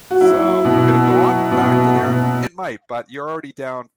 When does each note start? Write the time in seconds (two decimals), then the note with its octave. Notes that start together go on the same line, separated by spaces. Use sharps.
0.11 F#4
0.21 F#3 E4
0.65 B2
1.08 F#3
1.52 B2
1.96 B2